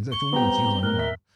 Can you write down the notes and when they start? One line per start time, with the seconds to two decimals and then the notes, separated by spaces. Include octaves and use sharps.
0.12 C#6 G7
0.33 G3 B3 C4 G4 G5 A#5
0.83 A2 A#4 F6 F#6
0.99 E5 B6